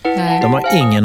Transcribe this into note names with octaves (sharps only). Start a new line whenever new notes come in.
E4 B4 F#5
F#5 A5
G4 A5
C5 F5 G#5
D#6